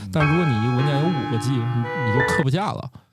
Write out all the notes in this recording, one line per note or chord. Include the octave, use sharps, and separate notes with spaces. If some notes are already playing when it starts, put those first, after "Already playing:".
G#5 C#6 E6 G6 C#7 D#7
A#2 D3
B4
A4 A6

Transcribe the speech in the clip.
但如果你一个文件有五个 G，你你就刻不下了。